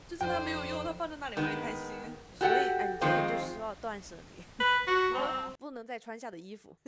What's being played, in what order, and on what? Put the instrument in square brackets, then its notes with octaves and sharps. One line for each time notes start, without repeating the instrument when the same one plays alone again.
[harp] F2 [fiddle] D4 C5 [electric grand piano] G5
[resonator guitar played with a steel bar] D#3 G#3 B3
F#4 G4 A4 D5 F#5 G5
D#3 F3 G#3 C4 F4 C5
[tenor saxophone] B4
F#4
C4